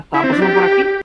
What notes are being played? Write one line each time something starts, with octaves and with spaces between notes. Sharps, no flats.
E4
C4
D4
G4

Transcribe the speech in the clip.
estaban pasando por aquí